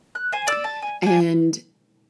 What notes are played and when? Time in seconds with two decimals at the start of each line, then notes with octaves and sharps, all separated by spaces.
0.15 F#6
0.32 C5 G#5
0.47 D5 E6
0.64 A5
0.82 G#5
1.03 D4 G#5